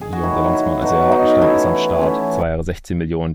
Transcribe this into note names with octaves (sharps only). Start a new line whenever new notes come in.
G#4
F#4
D#3 F#3 A3 E4
E4
B2 F#3 A3 D#4 F#4
D#4
E3 A3 C#4 E4
E3 A3 C#4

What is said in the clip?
Hier unser Landsmann Isaiah Hartenstein ist am Start. Zwei Jahre 16 Millionen.